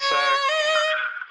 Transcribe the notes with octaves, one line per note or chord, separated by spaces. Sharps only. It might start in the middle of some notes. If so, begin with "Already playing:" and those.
Already playing: C#5
D#5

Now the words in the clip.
So that's